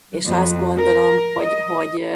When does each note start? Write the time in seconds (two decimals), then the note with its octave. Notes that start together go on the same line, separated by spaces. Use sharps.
0.25 F2
0.77 A#4
1.44 D#5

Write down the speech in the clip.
És azt gondolom, hogy, hogy